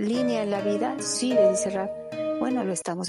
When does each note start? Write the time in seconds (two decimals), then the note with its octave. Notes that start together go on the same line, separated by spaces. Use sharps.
0.12 E2 F4 D5
0.55 C#4 D#4
0.99 G#3
1.30 D#2 A#4 D#5
2.12 D#4
2.50 B4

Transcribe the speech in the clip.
línea en la vida? Sí, le dice Rab. Bueno, lo estamos